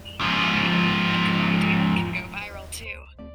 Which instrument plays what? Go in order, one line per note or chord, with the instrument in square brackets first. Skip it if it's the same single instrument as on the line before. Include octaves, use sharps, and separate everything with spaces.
[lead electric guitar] G#2 F3